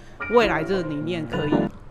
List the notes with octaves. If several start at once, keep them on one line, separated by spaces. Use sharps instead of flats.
D6 F6 A#6 D7
A1 E4 C#5
C5
A#2
F#1 D3 B4 A6 F7
D3 E3 F#3 G#3 A#3 D4